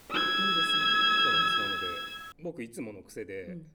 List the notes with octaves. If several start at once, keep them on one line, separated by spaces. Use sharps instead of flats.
E6 G#6